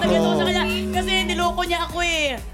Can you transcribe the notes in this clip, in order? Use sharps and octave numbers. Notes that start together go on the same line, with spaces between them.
G#3 F#4 D#5